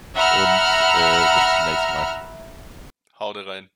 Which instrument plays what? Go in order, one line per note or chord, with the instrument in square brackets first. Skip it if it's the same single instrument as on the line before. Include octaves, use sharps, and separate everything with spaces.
[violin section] E5 F#5 A#5 B5 E6 F6